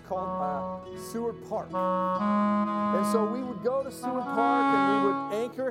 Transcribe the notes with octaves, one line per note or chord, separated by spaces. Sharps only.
F#3
F#3
G#3
G#3
B3
B3
C#4
C#4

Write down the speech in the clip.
called uh, Seward Park. And so we would go to Seward Park and we would anchor